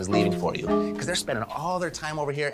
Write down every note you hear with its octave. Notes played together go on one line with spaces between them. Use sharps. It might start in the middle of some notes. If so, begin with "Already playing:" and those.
F3 F4 F#4 G#4 D#5 F5
G#3 D4 G#4 E5 G#5 D6